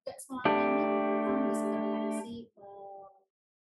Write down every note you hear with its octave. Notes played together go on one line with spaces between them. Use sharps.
A3 D4 G4